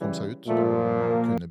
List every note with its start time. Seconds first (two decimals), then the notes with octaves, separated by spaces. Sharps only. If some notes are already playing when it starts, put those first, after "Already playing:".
Already playing: C#3 E3 G3
0.46 A#2 F3 A3
1.00 A#3